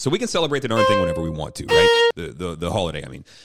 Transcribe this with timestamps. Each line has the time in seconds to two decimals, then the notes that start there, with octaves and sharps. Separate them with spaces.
0.77 C5
1.70 A#4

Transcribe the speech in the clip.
So we can celebrate the darn thing whenever we want to, right? The the the holiday, I mean.